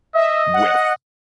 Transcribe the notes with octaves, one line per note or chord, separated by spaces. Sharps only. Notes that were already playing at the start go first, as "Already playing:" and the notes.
D#5 E5
F#5